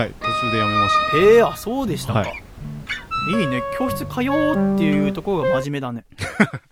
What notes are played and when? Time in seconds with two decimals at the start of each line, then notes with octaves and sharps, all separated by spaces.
0.22 D#5 D#6
3.11 E6
3.33 C#5
4.29 C#5
4.55 G3
5.42 C5